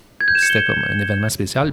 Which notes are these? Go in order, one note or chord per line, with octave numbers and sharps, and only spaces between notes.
G#6
G6
E7
C#7
G7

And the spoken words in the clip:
C'était comme un événement spécial.